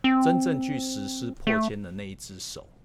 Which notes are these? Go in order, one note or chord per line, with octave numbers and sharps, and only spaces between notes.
C4
A3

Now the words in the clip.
真正去实施破迁的那一只手